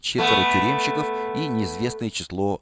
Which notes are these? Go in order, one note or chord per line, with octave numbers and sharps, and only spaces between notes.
A3 B3